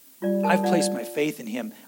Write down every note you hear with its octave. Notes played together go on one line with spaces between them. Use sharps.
G3 F4 D5
A#4 A5 D#6
F4 D5 F#5
D5